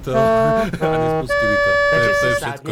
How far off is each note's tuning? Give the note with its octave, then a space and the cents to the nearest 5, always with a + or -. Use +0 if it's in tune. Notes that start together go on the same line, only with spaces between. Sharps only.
A3 +30
D#3 +35
D5 -35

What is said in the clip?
to a nespustili to. Takže to je, to je si všetko.